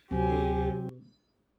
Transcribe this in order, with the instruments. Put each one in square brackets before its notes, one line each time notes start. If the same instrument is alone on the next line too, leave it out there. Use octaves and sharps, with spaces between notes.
[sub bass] D2 [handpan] C3 F#3 C4 [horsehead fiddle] G4 G#5